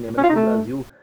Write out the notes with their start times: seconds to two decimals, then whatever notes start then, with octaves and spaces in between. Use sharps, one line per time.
0.18 C#4
0.24 F4
0.30 D#4
0.36 A3